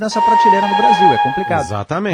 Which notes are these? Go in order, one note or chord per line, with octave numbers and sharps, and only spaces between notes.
A#5
G#5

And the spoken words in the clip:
nessa prateleira no Brasil, é complicado. Exatamente.